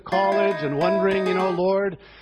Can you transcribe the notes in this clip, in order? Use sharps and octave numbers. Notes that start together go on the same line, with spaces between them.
F4
E4
D#4
E4
D#4
G#4
G4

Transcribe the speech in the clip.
college and wondering, you know, Lord,